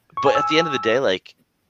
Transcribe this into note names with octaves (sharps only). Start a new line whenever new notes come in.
C#6
G#5
E6